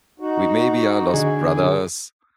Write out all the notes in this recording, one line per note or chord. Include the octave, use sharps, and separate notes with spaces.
D#4 F#4
D3 G#4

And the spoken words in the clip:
We maybe are lost brothers.